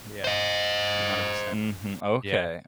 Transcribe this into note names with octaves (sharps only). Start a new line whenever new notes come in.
C5 D#5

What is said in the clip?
Yeah, hundred percent. hmm Okay.